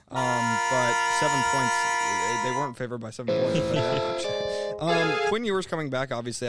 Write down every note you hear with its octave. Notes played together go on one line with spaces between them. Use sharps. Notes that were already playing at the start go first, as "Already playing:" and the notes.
F4 A#4 B5
C#2 A2 E3 C5
F4 A4 E5
G#3 D5
B2 G#4 A4 F5 G#5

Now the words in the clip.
Um, but seven points, they weren't favored by seven points, I'll tell you that much. um, Quinn Ewers coming back, obviously.